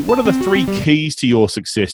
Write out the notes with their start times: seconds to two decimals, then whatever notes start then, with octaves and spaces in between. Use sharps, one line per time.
0.09 A5
0.25 C4
0.41 F#4
0.55 C4
0.68 G3